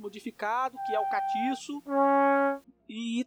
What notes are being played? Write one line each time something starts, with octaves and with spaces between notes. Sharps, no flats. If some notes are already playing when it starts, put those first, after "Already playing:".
G5
C#4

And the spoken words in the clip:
modificado, que é o catiço e,